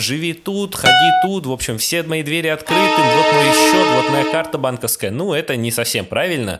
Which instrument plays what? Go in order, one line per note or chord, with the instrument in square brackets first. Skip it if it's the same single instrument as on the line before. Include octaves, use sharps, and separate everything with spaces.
[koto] F#5
[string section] D#4 A4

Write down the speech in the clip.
живи тут, ходи тут, в общем, все мои двери открыты, вот мой счет, вот моя карта банковская, ну, это не совсем правильно.